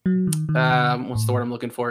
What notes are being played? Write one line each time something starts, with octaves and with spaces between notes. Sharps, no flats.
F#3
D#3
D#3
D3
A2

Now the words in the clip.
um, what's the word I'm looking for?